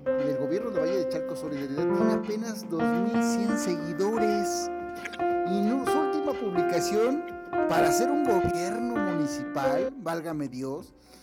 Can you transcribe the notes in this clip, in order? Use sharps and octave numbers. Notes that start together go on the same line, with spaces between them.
C4
C4
F3
G3
A3
A#3
A#3
D4
F4
F4
G4
F4
F4
D#4
F4
F4
D4
C4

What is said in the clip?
del gobierno de Valle de Chalco Solidaridad tiene apenas 2.100 seguidores. Y su última publicación para hacer un gobierno municipal, válgame Dios,